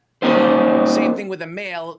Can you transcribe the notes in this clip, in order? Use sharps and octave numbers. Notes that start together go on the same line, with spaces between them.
A#3 C#4 D#4 C5